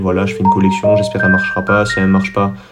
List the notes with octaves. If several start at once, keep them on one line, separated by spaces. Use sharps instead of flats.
A4
A#5
D#5
G6
F6
A#6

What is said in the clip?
Voilà, je fais une collection, j'espère qu'elle marchera pas. Si elle ne marche pas,